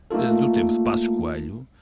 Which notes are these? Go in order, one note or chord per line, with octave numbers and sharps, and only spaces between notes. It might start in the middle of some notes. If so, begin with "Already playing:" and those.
A3 A#3 D#4 F4 A4